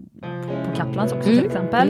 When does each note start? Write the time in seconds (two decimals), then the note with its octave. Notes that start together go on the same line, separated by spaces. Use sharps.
0.23 C3 F3
0.48 G#3 C#4 E4
0.73 A2 C3
0.99 F#3 B3 E4
1.24 B2
1.50 G#3 B3 E4